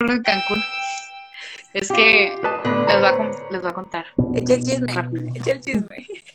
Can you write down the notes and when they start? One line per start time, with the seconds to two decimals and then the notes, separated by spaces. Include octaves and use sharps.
0.24 G5 E6
1.90 F4 G4
2.44 B4 D#5 A5
2.65 A2 D3 B3 B4
2.87 C5 C#5 A#5
4.18 B2 B3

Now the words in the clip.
lo de Cancún, es que les voy a, les voy a contar. Echa el chisme. Echa el chisme.